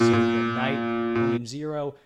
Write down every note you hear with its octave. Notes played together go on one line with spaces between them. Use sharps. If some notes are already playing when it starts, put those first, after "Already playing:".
Already playing: A#2
A#2
A#2